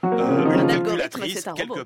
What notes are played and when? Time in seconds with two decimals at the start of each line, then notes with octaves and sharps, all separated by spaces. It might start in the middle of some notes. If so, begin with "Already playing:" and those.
0.03 F#3 F#4
0.12 A#3
0.20 C4
0.28 C#3 C#4
0.37 F3 F4
0.45 D#3 D#4
0.54 C#3 C#4
0.62 F3 F4